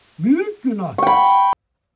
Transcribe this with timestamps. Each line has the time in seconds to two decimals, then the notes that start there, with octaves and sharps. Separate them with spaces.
0.98 C#6
1.03 G5
1.07 B5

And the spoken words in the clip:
Büyük günahtır.